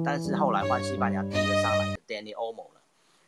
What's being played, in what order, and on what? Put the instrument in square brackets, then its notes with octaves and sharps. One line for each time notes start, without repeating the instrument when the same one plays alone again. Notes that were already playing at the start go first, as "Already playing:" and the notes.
Already playing: [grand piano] E3
G3
[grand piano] G2 [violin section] C#5
[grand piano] G3
[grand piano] G2 [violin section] D#5
[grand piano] G2